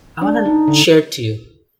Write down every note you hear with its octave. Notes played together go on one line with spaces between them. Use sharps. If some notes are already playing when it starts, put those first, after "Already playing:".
D4
D#4
D3